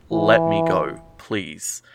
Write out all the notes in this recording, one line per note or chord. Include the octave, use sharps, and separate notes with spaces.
E3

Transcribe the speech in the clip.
Let me go, please.